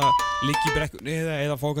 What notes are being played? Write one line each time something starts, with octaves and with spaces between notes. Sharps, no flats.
B5
D5
A5
A4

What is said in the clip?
að liggja í brekkunni eða, eða